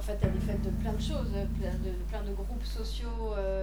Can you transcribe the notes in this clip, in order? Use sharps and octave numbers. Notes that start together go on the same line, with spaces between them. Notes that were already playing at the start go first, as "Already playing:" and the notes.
D#2 A2 C3 G3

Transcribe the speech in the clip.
fait, elle est faite de plein de choses, de, plein de groupes sociaux